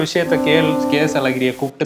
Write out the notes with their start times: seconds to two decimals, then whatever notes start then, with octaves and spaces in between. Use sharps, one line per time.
0.25 C4 D4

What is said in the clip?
விஷயத்த கேள் கே எஸ் அழகிரியை கூப்பிட்டு